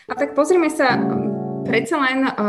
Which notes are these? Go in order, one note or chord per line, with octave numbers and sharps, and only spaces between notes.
A4
C#3 G3 A3 C#4 F4 F#4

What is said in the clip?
A tak pozrime sa predsa len